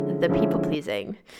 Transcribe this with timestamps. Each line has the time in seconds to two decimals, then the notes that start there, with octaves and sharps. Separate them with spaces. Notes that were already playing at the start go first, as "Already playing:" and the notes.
Already playing: D3 F3 G#3 C#4 E4
0.29 D3 F3 G#3 C#4 E4